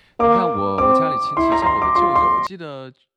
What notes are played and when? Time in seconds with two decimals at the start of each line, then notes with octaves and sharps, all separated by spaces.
0.20 A#3 D6
0.78 C4 D6
1.37 E4 C6
1.52 A#5
1.62 A#5
1.66 C6
1.82 D6
1.96 F4 C6
2.16 C6